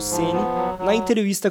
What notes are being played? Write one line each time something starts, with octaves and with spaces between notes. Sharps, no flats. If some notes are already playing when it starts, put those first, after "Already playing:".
Already playing: G#2
F3
B3
F#3
F#3